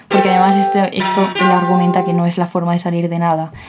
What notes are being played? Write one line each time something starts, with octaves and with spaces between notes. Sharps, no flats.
B3 G4 A4
F3
F4 G4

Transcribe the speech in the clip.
Porque además esto, esto él argumenta que no es la forma de salir de nada,